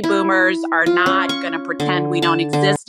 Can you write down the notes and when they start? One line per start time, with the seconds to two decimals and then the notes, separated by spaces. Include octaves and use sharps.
0.04 E4
0.86 F4
1.06 C#4
1.29 C#6
1.80 D3
2.22 A5
2.53 D3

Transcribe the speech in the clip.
boomers are not going to pretend we don't exist